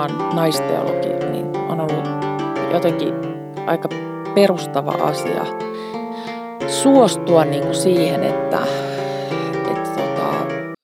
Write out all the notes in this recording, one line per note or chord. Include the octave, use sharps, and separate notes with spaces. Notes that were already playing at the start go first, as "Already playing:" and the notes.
Already playing: E3
D4
G3
D4
C#3
F3
D3
G3
D3 C#4
D4
G3 D4
E4 G4
C#3 A#4 D5
E3
D3
G3
E3 A#4 D5
G3
D3
F3 F4
G4
A4
A#4
A3 A4 C#5
A3
A#3
A#3
C#3 F4 A4
E3
C#3
E3
C#3
G3
C#3
G3
E3 G4 A#4
G4 A#4
G3
A4 C#5
C#3 A#4 D5
A#4 D5
E3 C#5 E5
A#4 D5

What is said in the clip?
oon naisteologi, niin on ollut jotenkin aika perustava asia suostua niin kuin siihen, että, että, tota,